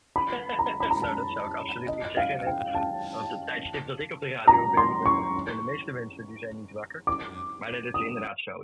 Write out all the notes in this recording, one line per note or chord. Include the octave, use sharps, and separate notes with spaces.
B5
A#5
B5
A#5
A5
D#5
F5
G5
A5
A#5
C6
C#6
D6
D#6